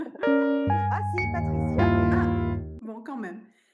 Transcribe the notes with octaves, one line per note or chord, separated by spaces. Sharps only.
C#4 A#4 D5
G2 G#5
D#2 C#7
G2 E4 F4